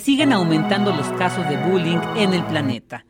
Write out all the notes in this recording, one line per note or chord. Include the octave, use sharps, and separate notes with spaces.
B2 G#3 E5
B2 G#3 F#5
B2 F#3 E5
B2 F#3 F#5
B2 G#3
A2 E3 G#3 F#5
A2 G#3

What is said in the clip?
siguen aumentando los casos de bullying en el planeta,